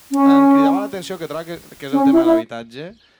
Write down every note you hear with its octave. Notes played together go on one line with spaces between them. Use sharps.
C#4
C#4
E4
E4